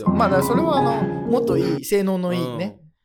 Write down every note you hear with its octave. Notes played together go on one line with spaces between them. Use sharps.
F2 C6
C#3
B5
F3
C#3 G#5
F3
A#3
C#3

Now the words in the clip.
学校でもまあだからそれはあの、もっといい、性能のいいね。